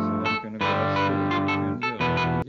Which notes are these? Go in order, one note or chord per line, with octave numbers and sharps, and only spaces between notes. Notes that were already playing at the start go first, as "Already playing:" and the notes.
Already playing: G2 F3 A3
A4
G2 D3 G3 B4
B4
F4
A4
A4
E2 B2 B3 B4
B4